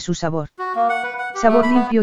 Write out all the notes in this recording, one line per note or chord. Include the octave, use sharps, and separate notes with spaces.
F#4
A#3
F#5
B4
F#5
G4
A3
B5
B3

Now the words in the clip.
su sabor. Sabor limpio